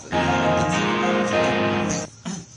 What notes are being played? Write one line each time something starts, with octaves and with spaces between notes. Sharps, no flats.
F2 D#3 A#3 D#5 G#5
C5 F5
D#5 G#5
A#2 G#3 D#4
C5 F5
G#2 F3 C4 D#4 G#4 A#4 D#5